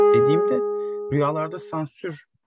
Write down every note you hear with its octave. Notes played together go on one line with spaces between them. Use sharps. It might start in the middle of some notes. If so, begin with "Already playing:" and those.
Already playing: G#4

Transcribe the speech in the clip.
dediğimde rüyalarda sansür